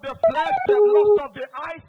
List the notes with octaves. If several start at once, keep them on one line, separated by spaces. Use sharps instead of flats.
E5
A#5
G5
F#5
G#4